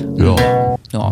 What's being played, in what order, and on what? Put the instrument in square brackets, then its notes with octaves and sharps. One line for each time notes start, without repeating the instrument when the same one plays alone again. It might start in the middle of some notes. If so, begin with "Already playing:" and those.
Already playing: [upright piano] F#1 F#2 C#3 F#3 A3
[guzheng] B2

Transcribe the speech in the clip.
ja. Mhm. Ja.